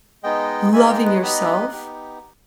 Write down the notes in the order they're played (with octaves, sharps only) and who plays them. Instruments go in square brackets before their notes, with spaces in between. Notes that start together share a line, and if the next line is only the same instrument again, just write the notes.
[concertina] G#3 B3 D#4 D#5 G5
G#3 B3 D#4 E5 G#5
D#5 G5
B4 D#5
C#5
B3 D#4 G4 B4 D#5
B3 D#4 G4